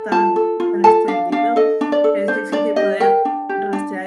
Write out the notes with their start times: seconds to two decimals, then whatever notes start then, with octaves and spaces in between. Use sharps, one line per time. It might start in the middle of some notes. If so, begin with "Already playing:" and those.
Already playing: A4
0.12 F4 A5
0.36 A4
0.60 F4
0.84 A4 A5
1.08 D4 F5
1.32 D4 F5
1.56 A4 D#5
1.81 D4
1.92 D5
2.04 A4
2.28 D4 C5
2.52 D4 D5
2.76 G4 D#5
3.00 A#4 G5
3.25 D4
3.49 G4
3.73 D4